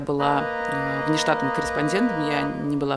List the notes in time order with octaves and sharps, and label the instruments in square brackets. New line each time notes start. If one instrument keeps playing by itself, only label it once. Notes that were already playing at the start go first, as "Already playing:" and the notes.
[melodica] A#3 B4 D#5 A#5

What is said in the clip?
была э, внештатным корреспондентом, я не была